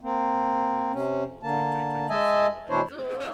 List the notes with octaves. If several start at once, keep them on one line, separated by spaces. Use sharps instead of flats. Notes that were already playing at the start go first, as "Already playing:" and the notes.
A#3 C4
C3 C#4
D3 A#3 A5
G#3 D#5 E5 G#5 A5
B2 E3 D4 E4 C5 C#5